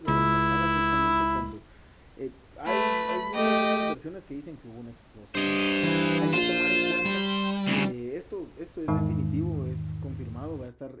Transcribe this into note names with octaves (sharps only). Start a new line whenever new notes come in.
C#2 E4
A3 B4 B5
A3 G4 D#5
G2 C5 D#5
E3
A#1 F4 C5
G3
F1 D2 C#3
E2 G#2 D#3